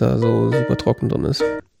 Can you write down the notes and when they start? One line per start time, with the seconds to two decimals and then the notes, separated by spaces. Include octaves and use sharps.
0.22 B4
0.52 D#4 A#4 D5
1.40 D#4 A#4 D5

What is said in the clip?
da so super trocken drin ist.